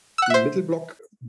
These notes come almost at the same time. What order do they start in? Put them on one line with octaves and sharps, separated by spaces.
E6 F#5 F#6 E5 C5